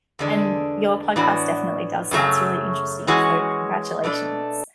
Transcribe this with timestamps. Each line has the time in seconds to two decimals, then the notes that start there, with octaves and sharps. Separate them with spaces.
0.19 E2 D3 G#3 D4
1.16 A2 E3 B3 D4 F#4
2.11 F#2 C#3 F#3 A3
3.07 E3 G#3 C#4 F#4
4.04 B2 A3 D4 A4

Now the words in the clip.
And your podcast definitely does that. It's really interesting. So congratulations.